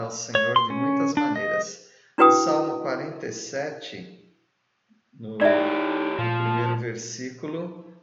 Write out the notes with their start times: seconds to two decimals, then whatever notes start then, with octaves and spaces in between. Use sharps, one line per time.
0.35 C#5
0.56 C6
0.70 C#4
1.17 D4
1.36 D#5
2.18 D4 E4 F#4 B4 G5 D#6
5.41 E3 D#4 G4 D5 E5
6.19 A#2 F3